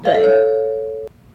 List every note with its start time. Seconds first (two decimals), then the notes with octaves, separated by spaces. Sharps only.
0.05 F5
0.14 A4
0.24 C#5